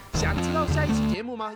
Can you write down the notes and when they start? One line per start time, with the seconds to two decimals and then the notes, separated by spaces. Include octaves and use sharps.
0.14 E1 D#2
0.37 F2
0.68 E2 D3
0.89 D2 A3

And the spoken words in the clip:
想知道下一期节目吗？